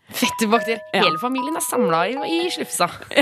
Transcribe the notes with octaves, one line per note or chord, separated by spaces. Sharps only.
B5
D#5
D#6
B5
B4
G#5
F#5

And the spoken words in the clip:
Fettebakterier? Ja. Hele familien er samla i, i slufsa.